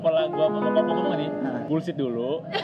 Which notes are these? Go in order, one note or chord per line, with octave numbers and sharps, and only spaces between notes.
F4
G#4
G#3
B3
F4
G#4
D4